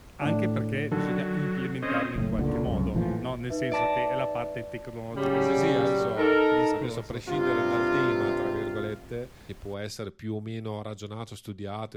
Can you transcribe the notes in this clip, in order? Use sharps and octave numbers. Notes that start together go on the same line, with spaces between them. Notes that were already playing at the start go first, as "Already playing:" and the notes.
A2 D4
D3 D#3 F#3 A4
C4 C#4 D#5
F#1 A2
C#2 A#2 D3
C2 F#2 C#3
A#1 A2 E3 F3
D#4 B4 E5
D5 A5 A#6
C#3 F#3 G3
D#4 A4 A#4
G2 C3 F4